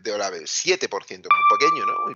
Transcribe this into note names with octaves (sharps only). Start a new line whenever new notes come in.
D6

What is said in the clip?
de Olave? 7%, muy pequeño, ¿no? Muy